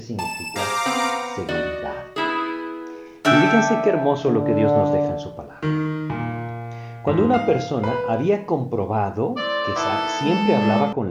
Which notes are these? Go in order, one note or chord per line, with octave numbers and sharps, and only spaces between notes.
A5 E7
G4 G#4 C5 F5 A#5 D6
B3 C4 C5
F#4 D5 D#5
B3 E4 G#4
D3 C#4 D4 A4 E5 G5
D3
D#3
A#2
G#2
F5
B4
A2 C4 D5
D#3 B3 E4 A4
G#3
G2 A#2 D3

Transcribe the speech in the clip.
significa seguridad. Y fíjense qué hermoso lo que Dios nos deja en su palabra. Cuando una persona había comprobado que siempre hablaba con